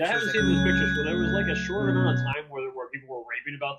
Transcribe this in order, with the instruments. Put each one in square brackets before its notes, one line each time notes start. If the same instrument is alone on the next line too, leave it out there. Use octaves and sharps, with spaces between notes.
[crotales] G#6
F#6
[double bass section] C#2 C#3 F#3 C#4 [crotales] F#6
[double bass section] D2 C#3 F#3 A3
B2 F#3 C#4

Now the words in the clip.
Yeah, I haven't that- seen those pictures. For there was like a short amount of time where where people were raving about